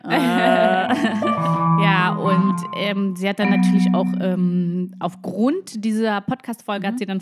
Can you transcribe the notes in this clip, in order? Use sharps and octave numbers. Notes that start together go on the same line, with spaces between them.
A#3
E5
B3
A2
D5
E3
E3
G#3
F3
F#3 B3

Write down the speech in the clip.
Äh, Ja, und ähm, sie hat dann natürlich auch ähm, aufgrund dieser Podcast-Folge hat sie dann